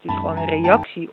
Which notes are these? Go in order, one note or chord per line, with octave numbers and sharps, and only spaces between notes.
F#2 D#3 G#3 A5 B5
G#5 A#5
D#3 G#3 G5 A5